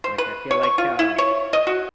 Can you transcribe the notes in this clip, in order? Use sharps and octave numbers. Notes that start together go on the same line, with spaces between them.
C5
B4
C#5
C#6
F4
E4
C#5
D#5
F#4